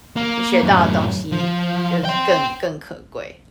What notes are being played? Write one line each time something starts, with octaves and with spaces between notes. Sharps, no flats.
A#3
F#2 A2
F3
G5 C6